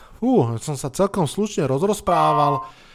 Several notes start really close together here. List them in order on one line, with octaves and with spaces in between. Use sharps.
D6 F5 A#5 C6